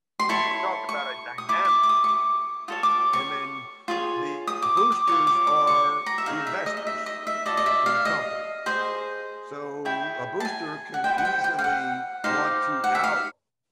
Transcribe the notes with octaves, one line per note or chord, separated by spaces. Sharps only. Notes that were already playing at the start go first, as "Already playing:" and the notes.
C6
E4 A4 C#5 C#6
C#6
D#6
E4 A4 D6
C#6
D6
D6
D#6
C#6
D6
F4 A4 C#5 D#6
D6
C#6
F4 G#4 C#5
D#6
D6
D#6
D6
F4 A#4 C#5 C#6
D6
D6
C#6
A#5
E5
D#4 G#4 C#5 F5
E5
D#5
D#5
E5
D#5
E5
F4 A4 D5 D#5
D#5
E5
F5
D#5
G#4 C5 D#5
E4 G#4 C#5 G5
A5
G#5
F#5
E4 G#4 C5 D#5 G5
F#5
G5
G5
F5
F#5
D#4 G4 C5 F5
F#5
E5
F5